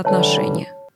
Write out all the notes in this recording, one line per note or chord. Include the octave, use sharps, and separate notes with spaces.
D3 E3 G3 C#5 A5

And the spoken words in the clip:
отношения.